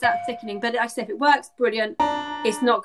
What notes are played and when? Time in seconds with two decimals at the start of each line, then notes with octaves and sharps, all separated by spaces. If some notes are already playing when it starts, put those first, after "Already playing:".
0.03 F5
2.00 D4 A#5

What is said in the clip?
that thickening. But like I said, if it works, brilliant. It's not